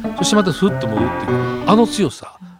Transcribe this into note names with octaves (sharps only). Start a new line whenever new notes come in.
A3
C#4
F#6
C3
F2
B2
D4